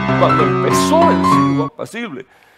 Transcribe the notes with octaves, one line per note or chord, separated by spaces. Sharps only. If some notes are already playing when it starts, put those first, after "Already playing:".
Already playing: C2
C3
E6
F#3 D#6
F#2 C6
F#2 B5
C6
C#3 C#6